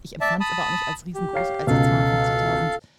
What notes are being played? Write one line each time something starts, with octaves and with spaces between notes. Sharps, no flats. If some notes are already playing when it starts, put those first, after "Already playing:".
D5 E5 A5
A5 B5 D#6
G4
C#5 F5 C7
C#2 B2 A4 F5